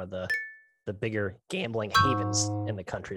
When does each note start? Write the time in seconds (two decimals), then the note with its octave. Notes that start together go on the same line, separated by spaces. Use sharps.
0.30 A6 C#7
1.95 G#2 C#6 E6 G6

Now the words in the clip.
of the the bigger gambling havens in the country.